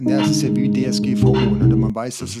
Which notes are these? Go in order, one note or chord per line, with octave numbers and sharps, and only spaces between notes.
G#3 D#4
D3
G#3
G#3
G#3
G#3
C2 G4
G#3
C2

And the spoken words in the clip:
Ne, es ist ja wie DSGVO. Ne? Man weiß, dass Mhm.